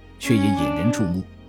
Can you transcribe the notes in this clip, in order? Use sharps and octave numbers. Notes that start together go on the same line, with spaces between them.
C#4
D4